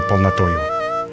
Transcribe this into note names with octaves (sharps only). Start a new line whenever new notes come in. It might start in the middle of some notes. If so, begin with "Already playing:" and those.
Already playing: D5
D#5
E5
D#5
E5